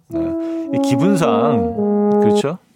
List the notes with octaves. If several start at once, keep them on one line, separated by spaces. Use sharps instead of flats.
E4
C#4
A#3
G#3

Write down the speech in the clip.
네. 기분상 그렇죠.